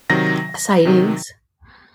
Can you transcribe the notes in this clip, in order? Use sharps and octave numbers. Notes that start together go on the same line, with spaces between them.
C3 D#3 F#3 A#6
C3 D#3 F#3